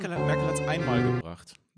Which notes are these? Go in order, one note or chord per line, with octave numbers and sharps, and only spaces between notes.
D2 D3 C#4 C5
B2 F4 G4